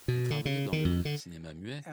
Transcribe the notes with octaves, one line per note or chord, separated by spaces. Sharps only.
B2
D3
C#3
D#3
F2
D3